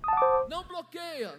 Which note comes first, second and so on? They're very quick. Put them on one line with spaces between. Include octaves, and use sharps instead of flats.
D#6 A5 F#5 D6 C5